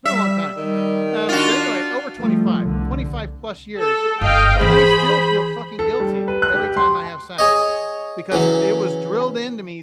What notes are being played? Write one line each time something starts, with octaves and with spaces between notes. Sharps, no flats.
G3 E5
D#3 G3
D4 F4 F#4
F3 G3 A3
C2 D3
A4
G1 D#5 F5 G5
E3 C4 G#4 C5 B5
A4
G3
B4
F#6
G4
C6
G#4 C#5 D#5
C#3 E3 F#3